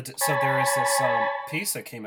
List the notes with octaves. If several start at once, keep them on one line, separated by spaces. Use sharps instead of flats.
C#5 G#5 A5 B5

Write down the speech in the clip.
the, so there is this um, piece that came